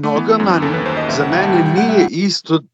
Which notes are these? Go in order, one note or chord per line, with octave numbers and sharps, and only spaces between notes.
A3
E3 B3
F#2
D#2 A4
B4
D#2 C5
D#5
C2 E5
F#5
C2 G5
A5
G3 G5
G5
G3 F#5
E5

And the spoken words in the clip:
nogama za mene nije isto